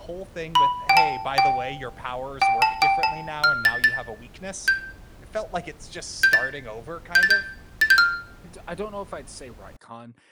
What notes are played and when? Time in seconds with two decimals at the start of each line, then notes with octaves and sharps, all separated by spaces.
0.55 B5
0.89 G5
0.97 A5
1.38 G5
2.42 G5
2.62 A5
2.82 G5
3.03 A5
3.44 F6
3.65 A6
3.84 A6
4.68 G6
6.23 G6
6.33 A6
7.15 G6
7.23 A6
7.30 G6
7.81 A6
7.90 G6
7.98 F6